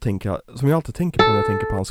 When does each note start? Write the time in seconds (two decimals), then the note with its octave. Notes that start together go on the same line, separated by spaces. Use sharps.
1.19 A4